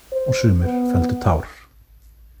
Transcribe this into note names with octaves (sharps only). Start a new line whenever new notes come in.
C5
B3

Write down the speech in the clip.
og sumir feldu tár.